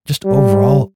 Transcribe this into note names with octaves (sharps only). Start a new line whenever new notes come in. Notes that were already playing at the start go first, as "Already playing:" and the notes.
G3